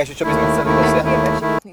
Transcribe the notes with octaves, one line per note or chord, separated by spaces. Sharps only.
D#2 D#3 A3 E4
D#2 D#3 A3 E4
D#2 D#3 A3 E4
D#3 A3 E4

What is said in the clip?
ešte, čo by sme chceli Aký je dosiahnuť? váš životný,